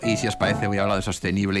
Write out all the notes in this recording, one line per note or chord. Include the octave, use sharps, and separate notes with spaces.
F#1 E5
F#5
E2 C#3 A3 E5
F#5
E5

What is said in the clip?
Y si os parece, voy a hablar de sostenible